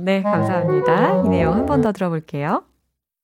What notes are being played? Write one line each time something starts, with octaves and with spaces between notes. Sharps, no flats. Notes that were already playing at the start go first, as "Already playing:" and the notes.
G#3
A2
F3
F#4
B4
E3
F#3
F#2
D2
F2
D3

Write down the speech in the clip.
네, 감사합니다. 이 내용 한 번 더 들어볼게요.